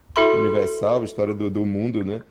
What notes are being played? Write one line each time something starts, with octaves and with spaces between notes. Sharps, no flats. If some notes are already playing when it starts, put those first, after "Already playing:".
E4 F#4 A4 E5 B5 C6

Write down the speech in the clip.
universal, história do, do mundo, né?